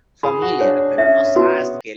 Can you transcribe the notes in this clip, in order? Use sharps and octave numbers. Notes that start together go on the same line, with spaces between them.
G#4 B5
F#4
D4 C#5
D4
C#4 E5
C#4
B3 F#4